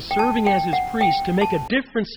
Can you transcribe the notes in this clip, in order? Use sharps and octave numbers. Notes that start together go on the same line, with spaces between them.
G5
A5
G5
F#5
G5
A5